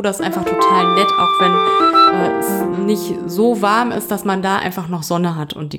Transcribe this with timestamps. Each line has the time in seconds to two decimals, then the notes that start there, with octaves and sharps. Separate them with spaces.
0.19 E4
0.33 F4
0.46 A4
0.59 G4 C6
0.79 D6
1.40 G4
1.54 A4
1.67 G4
1.80 E4 E6
1.93 G4 E6
2.07 G4
2.20 A#3
2.48 G3
2.61 F3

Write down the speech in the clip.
Das ist einfach total nett, auch wenn äh, es nicht so warm ist, dass man da einfach noch Sonne hat und die